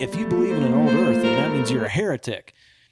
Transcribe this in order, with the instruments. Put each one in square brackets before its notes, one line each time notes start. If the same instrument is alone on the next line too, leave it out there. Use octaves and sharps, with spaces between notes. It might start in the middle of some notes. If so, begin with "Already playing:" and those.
Already playing: [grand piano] G3
A3
A3
[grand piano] A#3 [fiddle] C5
[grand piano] A#3
A3
[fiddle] C5
[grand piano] F3
[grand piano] G3 [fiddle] A#4
[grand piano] A3
A3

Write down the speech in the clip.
if you believe in an old earth, then that means you're a heretic,